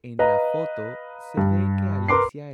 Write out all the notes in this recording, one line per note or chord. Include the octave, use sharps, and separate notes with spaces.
B4 D#5 F5 A#5
G2
A#4 B4 C6 D6 C7